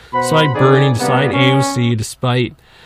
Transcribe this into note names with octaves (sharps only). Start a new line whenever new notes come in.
B2 C5 F#5 B5
D3 C4 C#4 D#4 G#4 D5
C3 G3 A#3 B3
C#4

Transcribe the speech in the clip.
despite Bernie, despite AOC, despite